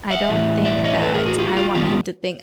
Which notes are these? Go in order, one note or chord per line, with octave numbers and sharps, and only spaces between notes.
E5 F#5
A2 E3 G3
D5 E5
C#5 D#5
A4 B4
G#4 A#4
F#4 G#4
F4 G4
F#4
F4 G4
F#2 D#3 F#3 B3 F4 G4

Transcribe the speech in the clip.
I don't think that I want him to think.